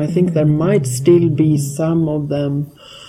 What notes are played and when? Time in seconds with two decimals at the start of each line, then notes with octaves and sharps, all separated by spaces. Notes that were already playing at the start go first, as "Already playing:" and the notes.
0.08 E3
0.26 E3
0.36 C#3
0.44 D3
0.63 D3
0.82 B2
1.00 C#3
1.18 B2
1.37 D3
1.56 C#3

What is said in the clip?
I think there might still be some of them